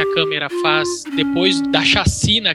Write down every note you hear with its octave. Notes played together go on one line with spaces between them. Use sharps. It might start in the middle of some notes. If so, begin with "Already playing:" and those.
Already playing: G4
F4
D#4
C#4